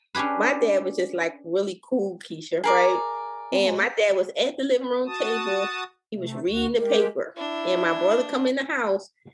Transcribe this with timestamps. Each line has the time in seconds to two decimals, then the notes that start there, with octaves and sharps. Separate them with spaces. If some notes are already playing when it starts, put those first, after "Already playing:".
0.15 C#4 D4 G4 G#4 B4
2.64 G#4 A#4 D5
5.06 F#4 A5 D#6
6.16 C3 A3
6.46 D2 F#4
6.78 G#3 G4 A#4
7.37 D4 E4